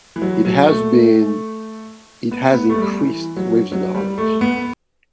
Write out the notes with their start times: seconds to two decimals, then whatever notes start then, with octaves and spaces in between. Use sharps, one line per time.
0.16 E3
0.22 F#3
0.45 F#3
0.68 A3
2.31 B3
2.54 B3
2.69 A3
2.78 G3
3.01 E3
3.37 F#3
3.72 F#3
3.95 G3
4.18 A3
4.41 B3